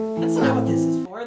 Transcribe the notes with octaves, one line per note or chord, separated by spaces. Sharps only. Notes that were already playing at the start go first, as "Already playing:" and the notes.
Already playing: A3
E3
A2 C4
E3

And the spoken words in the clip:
People That's not what this is for.